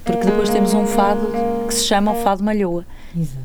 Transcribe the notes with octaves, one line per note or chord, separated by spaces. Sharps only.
A#3
G#3
A#3
A#3
A#3
A#3
A#3